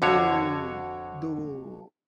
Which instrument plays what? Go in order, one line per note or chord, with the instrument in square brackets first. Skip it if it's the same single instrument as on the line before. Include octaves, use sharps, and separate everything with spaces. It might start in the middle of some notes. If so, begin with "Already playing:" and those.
[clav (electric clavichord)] F2 D3 C#5 [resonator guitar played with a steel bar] F#4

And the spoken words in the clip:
do, do,